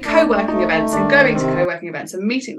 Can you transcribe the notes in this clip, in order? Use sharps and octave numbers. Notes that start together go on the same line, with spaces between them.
A3 D4
A3
A3 D#4
A3
D#3 D4
D#3
C3 C4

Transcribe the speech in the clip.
co working events and going to co working events and meeting.